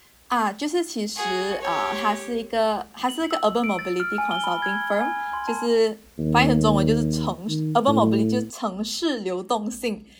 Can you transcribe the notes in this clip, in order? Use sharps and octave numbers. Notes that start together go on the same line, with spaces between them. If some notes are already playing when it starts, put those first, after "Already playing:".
F#4 G#4
G4 C#5
F#7
E6
D7
A6
F6
G#5
G7
B5
G#6
G#5
C6
A5
D#2
D#3
A2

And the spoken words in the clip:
啊，就是其实啊，它是一个，它是一个 urban mobility consulting firm，就是翻译成中文就是城市 urban mobility 就是城市流动性。